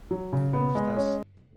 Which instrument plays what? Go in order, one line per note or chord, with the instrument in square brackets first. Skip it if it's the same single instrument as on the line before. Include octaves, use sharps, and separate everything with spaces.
[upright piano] F#3
C#3
B3
G#3
C#4